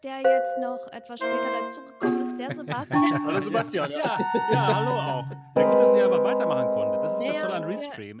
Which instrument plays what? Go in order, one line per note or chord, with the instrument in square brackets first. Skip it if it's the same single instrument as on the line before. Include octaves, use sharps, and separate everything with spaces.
[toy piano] G4 C5 F5
[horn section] A#3 E4 C5
[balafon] B3 F4 G4 G#4
D4 G5 G#5 C#6
[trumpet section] F#5 A5 A#5
[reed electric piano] C#3
[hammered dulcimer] G#3 C4 A#4 B4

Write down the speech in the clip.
der jetzt noch etwas später dazugekommen ist, der Sebastian. hallo Sebastian, ja. ja. hallo auch. Ja, gut, dass ihr einfach weitermachen konntet. Das ist das Tolle an Restream.